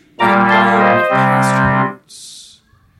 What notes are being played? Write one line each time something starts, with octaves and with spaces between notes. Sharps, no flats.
A#2 G3 A#3 A#5 D6
A5 C6
C5 D#5
C3 G3 C4